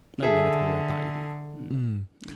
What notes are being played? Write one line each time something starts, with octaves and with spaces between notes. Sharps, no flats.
D3 G#4 A4 E5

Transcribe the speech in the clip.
那里面的投入要大一点。嗯，